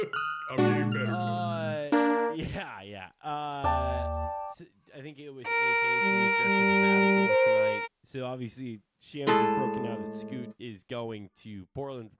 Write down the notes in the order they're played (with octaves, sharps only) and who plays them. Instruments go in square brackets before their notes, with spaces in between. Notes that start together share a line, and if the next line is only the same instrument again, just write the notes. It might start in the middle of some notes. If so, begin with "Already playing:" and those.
[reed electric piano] D#6 F6 [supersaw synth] F#6
[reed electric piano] A#2 G#3 [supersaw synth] D4 F#4
[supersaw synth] F6
[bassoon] A#3 [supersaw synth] D4 [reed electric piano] A#4
[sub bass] D#2 [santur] D5 G5 A5
[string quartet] A#4
[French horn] G3
G3
C5
[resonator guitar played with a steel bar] A2 G#3 G#4 A4 A5